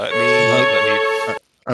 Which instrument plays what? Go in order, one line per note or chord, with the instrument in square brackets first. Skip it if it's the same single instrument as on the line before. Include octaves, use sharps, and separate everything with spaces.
[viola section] A4 [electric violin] C#5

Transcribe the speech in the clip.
let me Uh, let me. I,